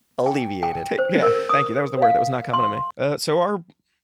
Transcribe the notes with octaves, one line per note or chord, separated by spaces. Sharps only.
G5
G5
C5
A#4
D#6
F5
C6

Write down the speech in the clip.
Alleviated. ta- yeah. Thank you. That was the word that was not coming to me. Uh, so our